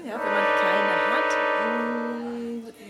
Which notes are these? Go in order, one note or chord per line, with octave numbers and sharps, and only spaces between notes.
D4 D#4 A4 B4 C#5 D5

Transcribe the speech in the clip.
Ja? Wenn man keine hat, mh,